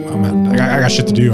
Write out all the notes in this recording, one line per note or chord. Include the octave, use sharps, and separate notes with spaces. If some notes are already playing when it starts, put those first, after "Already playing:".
Already playing: D#3
G3
G3
B3
F#3
A3
G#3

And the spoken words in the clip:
I'm, I'm I, got, I got shit to do.